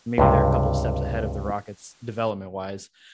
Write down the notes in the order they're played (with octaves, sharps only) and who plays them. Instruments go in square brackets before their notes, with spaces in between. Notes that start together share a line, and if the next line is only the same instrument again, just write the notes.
[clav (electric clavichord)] C#2 G2 C3